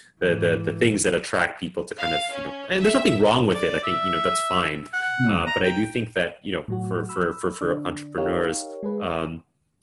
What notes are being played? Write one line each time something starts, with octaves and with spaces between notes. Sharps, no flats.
G#2 E3
F5
C#4
E5
D5
E5
F#5
A#5
G5
A2 F#3 F#4
B5 E6
D3 D4
D#4 G4 A#4 C#5 F5
G#3 G#4 B4